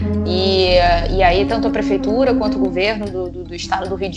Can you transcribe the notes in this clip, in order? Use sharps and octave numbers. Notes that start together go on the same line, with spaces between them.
G#3
D#1
C#4
C4